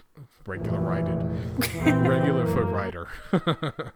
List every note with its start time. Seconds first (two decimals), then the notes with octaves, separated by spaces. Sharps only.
0.55 F1 A#1 E3
1.75 A#1 E3 C4
2.40 F#2 A#3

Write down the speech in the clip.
regular righted, regular foot rider.